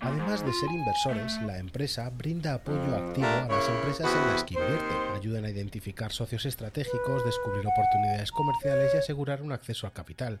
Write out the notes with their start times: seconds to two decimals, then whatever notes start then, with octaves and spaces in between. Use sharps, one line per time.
0.02 A#2
0.19 G#2
0.47 F4
0.68 G#5
1.11 A3
2.67 F2
3.20 A3 D4 F4 G4 A#4
3.50 C#3 A#3 E4 C#5
4.04 E2 C3 F#4 B4 E5
4.56 D#2 D#3 C4 C5
6.85 B4
7.66 F#5
8.34 A#5
8.63 C#5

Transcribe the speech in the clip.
Además de ser inversores, la empresa brinda apoyo activo a las empresas en las que invierte, ayudan a identificar socios estratégicos, descubrir oportunidades comerciales y asegurar un acceso al capital.